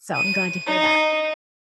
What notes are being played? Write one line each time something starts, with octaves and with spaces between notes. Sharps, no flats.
D#7
D#4